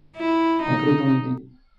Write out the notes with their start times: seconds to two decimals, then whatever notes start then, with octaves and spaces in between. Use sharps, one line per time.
0.17 E4
0.62 D#4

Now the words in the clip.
в открытом виде.